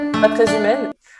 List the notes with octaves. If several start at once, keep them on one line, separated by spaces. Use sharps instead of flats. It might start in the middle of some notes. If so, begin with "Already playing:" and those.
Already playing: D4
A3
D4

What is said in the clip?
pas très humaine.